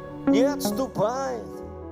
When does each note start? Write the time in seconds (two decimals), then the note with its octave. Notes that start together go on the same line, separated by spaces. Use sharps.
0.27 C#4
0.65 G#3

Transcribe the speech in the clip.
не отступает,